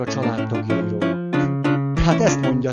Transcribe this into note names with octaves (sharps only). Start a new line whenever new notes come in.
A2 A3 C#4
A#3 D4
A2 C#4 E4
D4 F4
F3 C#4 E4
F3 C#4 E4
C#3 D4 F4
C#3 D4 F4
E3
C#4 E4
C#3 D4 F4
C#4 E4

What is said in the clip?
a családtagjairól? De hát ezt mondja,